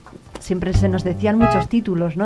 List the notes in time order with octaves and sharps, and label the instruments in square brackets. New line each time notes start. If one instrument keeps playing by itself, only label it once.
[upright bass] G2
[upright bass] B1 [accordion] G#4 E5 G#5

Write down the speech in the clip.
siempre se nos decían muchos títulos, ¿no?